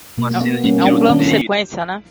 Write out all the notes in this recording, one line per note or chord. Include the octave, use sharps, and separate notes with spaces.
B2 A#3
A#3
B3
G3 A#3 C#4
C#4
D4
D#3 C#4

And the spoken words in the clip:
Uma É, cena de é um plano sequência, né?